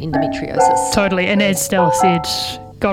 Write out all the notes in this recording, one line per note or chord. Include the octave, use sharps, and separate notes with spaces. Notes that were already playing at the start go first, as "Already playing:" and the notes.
C#4 D#4 D#5 E5 G5
B4 C5 F#5 G5 A5 A#5
C#5
C5 A5 B5
D#4 F#5 A#5 E6